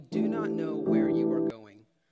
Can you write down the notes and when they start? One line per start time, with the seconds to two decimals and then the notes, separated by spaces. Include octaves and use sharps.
0.12 E3 A3 D4 G4
0.86 E3 A3 D4 G4